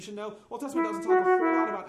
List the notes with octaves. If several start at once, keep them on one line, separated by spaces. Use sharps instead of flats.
E4
F#4
F#4
E4